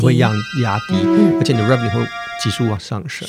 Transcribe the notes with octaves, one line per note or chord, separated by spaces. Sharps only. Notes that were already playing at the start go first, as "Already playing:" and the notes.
D#6 F6 G6 B6 E7
F#3 E4
F5 D6 G#6 A#6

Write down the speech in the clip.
会压压低，嗯。而且你的 revenue 会 急速往上升。